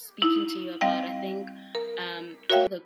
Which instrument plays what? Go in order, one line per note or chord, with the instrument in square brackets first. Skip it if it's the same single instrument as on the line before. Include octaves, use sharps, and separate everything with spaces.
[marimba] D#4 E4
G3 C4 D#5 F5 G5
A#4
F#4 A#4 C#5 E5 F5 G5